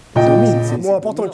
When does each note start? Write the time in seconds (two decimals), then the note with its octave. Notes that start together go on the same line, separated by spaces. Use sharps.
0.16 A#2 D#5 G5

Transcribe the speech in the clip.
Domine. un- C'est un mot important que dominant.